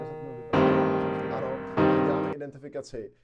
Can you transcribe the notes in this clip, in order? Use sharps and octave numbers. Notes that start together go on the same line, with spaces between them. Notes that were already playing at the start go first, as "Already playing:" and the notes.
Already playing: D#3
A1 G2 D#3 G3 C4
G2 D#3 G3 C4 D#4